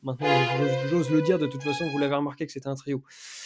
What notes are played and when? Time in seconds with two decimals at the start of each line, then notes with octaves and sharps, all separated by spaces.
0.21 F4 G#4 B4
0.57 B4 C5
1.03 B4
1.62 G#5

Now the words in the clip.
Maintenant, j'ose le dire, de toute façon, vous l'avez remarqué que c'était un trio.